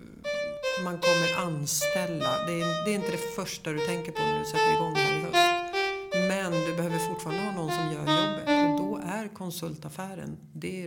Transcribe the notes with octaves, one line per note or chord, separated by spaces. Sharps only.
D5
C5
C5
D5
D#5
D#5
A#4
A#4
A4
A4
G4
F4
G4
D5
C5
A4
G4
F4
D#4
D4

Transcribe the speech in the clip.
man kommer anställa. Det är, det är inte det första du tänker på när du sätter igång här i höst. Men du behöver fortfarande ha någon som gör jobbet och då är konsultaffären, det är